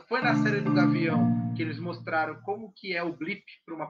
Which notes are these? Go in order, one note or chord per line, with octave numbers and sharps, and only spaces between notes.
C3 D#3 A3 D4
C3 D#3 A3 D4
A#2 F3 A#3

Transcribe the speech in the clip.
Foi na série do Gavião que eles mostraram como que é o blip para uma